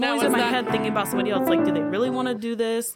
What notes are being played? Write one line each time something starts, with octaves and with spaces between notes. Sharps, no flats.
B2 G3 A3 B3 E4 A4
F2 D3 A3 E4 A4
B2 G3 B3 C4
C4
E4
A2 E3 A3 D4
D3 G3 C4 G4 B4